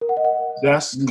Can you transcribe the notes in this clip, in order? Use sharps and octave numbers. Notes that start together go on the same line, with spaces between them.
A#4
F#5
D#5
F#5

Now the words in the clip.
that's Mm.